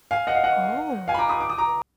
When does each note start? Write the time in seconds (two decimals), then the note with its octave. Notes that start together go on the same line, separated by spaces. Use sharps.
0.11 F5 G#5
0.27 D#5 F#5
0.35 F5
0.44 D#5 F#5
1.08 F5 G#5
1.14 B5
1.19 A#5 D6
1.29 B5 D#6
1.40 D6
1.50 D#6
1.58 A#5 D6